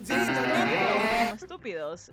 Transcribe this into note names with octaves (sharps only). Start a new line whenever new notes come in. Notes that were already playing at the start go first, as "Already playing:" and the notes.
A#2
C3
B2
A#2
C#3
G3
G#3
A3
A#3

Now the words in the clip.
Sí, Entonces también todos yo. quedamos como estúpidos.